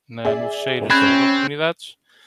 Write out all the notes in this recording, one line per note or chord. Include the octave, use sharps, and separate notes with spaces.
G#4 D5 E5
C4 C#4 B5 F#6 G#6